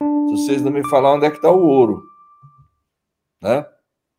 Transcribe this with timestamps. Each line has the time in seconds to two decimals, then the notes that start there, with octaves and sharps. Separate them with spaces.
0.01 D4
0.84 D6